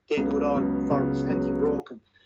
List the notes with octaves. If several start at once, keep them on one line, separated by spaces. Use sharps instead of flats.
C#2 C#3 F#3 B3
C#2 C#3 F#3 B3
C#2 C#3 F#3 B3
C#2 C#3 F#3 B3